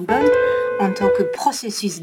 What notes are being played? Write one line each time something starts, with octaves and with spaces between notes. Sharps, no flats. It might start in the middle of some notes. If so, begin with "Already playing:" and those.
A4
B4
C5
C5
B4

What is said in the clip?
bonne en tant que processus